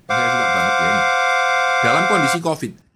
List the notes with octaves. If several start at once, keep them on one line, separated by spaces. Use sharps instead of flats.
C5 F5 F#5 D6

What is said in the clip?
yang saya suka banget ya ini. Dalam kondisi COVID,